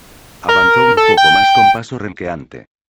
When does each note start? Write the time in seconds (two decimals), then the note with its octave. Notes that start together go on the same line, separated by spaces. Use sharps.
0.49 A#4
0.97 A4
1.17 G5